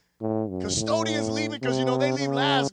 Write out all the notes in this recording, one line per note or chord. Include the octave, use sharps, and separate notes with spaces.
A2
F#2
A2
C3
C#3